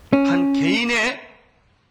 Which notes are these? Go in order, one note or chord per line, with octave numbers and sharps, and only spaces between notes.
C#4